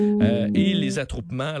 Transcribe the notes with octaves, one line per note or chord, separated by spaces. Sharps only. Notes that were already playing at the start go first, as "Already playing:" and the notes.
Already playing: G#3
G#2
G3